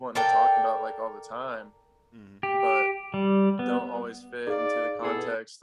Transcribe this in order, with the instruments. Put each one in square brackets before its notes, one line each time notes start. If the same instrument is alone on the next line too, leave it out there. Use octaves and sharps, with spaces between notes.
[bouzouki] A4 A#4 D5 G5
[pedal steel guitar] G4
G3
B3
[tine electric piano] D#4 F5 [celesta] G#4 [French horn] D5
[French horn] B2 [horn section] B3 G#4 A4 [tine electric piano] E4